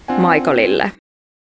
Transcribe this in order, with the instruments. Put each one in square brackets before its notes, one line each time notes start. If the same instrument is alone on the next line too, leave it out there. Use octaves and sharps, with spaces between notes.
[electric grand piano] C4 D4 F4 F#5 G#5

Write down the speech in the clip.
Michaelille.